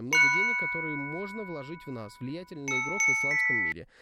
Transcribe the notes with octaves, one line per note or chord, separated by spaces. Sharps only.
B5 F#6 C#7
A5 E6 C#7
C#7
B6